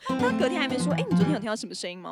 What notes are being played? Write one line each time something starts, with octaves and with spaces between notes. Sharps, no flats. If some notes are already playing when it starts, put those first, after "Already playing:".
C4 E4
B3 D4
A3 C4
C4 E4
B3 D4
F3
E3
F3
E3 G3